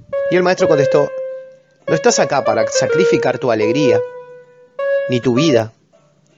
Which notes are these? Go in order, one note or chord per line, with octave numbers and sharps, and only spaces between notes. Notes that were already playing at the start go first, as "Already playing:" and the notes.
C#5
C#5
C5
C#5
C#5
D5
C#5
C5
A#4
B4
C#5
D5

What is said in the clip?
Y el maestro contestó, no estás acá para sacrificar tu alegría, ni tu vida.